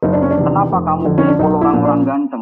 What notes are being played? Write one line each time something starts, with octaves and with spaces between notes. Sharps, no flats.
F#1 D#4
D4
C#4
D4
E2 C3 D#3
F1
F2 D3
C#4
D4
B1 D#4
E4
A#2 F3
D4